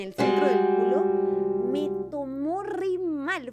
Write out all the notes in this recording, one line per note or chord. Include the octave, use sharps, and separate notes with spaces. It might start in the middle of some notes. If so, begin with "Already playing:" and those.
G3 G#3 F#4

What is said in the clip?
el centro del culo, me tomó re mal.